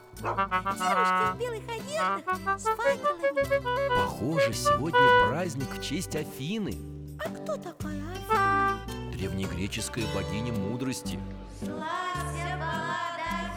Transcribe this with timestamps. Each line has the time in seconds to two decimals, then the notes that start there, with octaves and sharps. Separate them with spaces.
0.38 G3
0.52 F#3
0.66 G3
0.80 F#3
0.89 G3
0.95 F#3
1.99 F#3
2.09 G3
2.28 F#4
2.47 G4
2.66 A4
2.85 C#5
3.04 D5
3.23 C#5
3.37 C#5
3.51 C#5
3.66 B4
3.78 C#5
3.90 B4
4.37 C#5
4.66 D5
4.94 B4
8.30 A4
8.37 G4